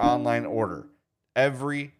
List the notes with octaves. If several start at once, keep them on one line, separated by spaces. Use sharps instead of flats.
D4